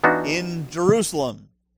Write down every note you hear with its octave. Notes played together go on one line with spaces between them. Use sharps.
E3 B3 D4 D#4 F4 F#4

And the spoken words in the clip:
in Jerusalem,